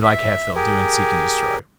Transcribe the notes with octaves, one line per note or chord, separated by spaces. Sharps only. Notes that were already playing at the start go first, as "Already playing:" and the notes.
E5
G4 G#4 A#4